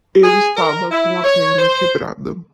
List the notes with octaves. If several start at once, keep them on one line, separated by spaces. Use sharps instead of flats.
G#4
A#4
E4
C#5
C5